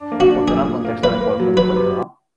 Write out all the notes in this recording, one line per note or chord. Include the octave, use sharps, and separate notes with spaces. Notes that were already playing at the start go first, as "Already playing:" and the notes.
Already playing: D4
A#3
F#4
D4
A#2 G#4
A#2
A#3
A#3 B4
A#3
F#3
F#3 B4
C3